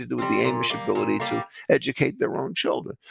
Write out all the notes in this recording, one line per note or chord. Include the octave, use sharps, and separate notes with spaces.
G3 C4
A#2
G3 A#3
A#2
G3 A#3